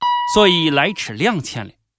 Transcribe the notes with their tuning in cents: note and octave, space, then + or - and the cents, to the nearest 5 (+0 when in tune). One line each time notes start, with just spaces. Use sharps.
B5 -25